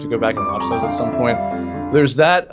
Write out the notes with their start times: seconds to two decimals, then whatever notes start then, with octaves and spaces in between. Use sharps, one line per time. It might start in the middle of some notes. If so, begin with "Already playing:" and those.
Already playing: D3
0.14 F2
0.37 G3 D6
0.49 C#6
0.59 F2 A#5
0.72 G5
0.82 D3 F5
0.98 E5
1.06 F2
1.13 E5
1.28 G3 F5
1.51 F2
1.74 D3